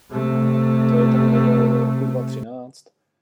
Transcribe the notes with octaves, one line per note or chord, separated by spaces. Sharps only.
C3 A3